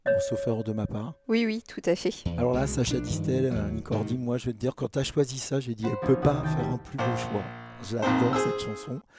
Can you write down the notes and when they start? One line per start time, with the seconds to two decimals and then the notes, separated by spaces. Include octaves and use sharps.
0.06 C#5 D#5
2.25 E2
2.53 C2 B2 G3 G#3
2.87 A#1 D4
3.10 G2 D#3 F3
3.51 D#2 F#3
3.92 G#2 C3 D#3
5.82 C5 F#5 B5 C7
6.02 F3 F#3 A#3 B3 C#4 D#4
6.22 C2 F#5 D#6
6.43 D#3 G5 A5
6.57 F#3 G3
6.98 A#1 C5
8.02 A#1 F2 C4 D#4 C5
8.33 G#4 C5 E6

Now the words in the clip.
sauf erreur de ma part. Oui, oui, tout à fait. Alors là, Sacha Distel, euh, Nicordi, moi je vais te dire, quand tu as choisi ça, j'ai dit, elle peut pas faire un plus beau choix. J'adore cette chanson.